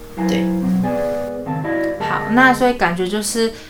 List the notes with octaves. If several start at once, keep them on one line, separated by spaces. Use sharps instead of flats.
F#3 E4 B4 F5 G#5 A#5
B2 D#3 F#3 C4
B3 G#4 B4 D5 G#5
C#2 D#3 C4 F5 A5
E4 F#4 D5 D#5 F5 B5
D2 G#3 G#4 A#4 D#5 A5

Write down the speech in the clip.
对好，那所以感觉就是，